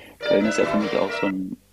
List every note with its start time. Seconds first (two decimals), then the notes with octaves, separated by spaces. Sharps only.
0.20 A#4 D5
0.40 D#4 B4 E5
0.62 F#3 E4
0.78 A3 A#3
1.07 A#4 E5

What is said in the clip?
Köln ist ja für mich auch so ein,